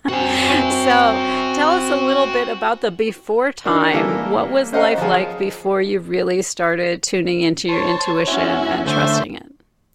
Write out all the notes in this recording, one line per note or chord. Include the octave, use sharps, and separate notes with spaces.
C4 F#4 G#5
D4 D#4 F#4 A#4
E3 G3 A#3 G4 A4 A#4
C#4 C5 D#5 F5 F#5 A#5
F3 G#4
C5 C#5 A5
C#4 E4 F#4 G#5
D3 A3 C5 E5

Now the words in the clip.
so tell us a little bit about the before time. What was life like before you really started tuning into your intuition and trusting it?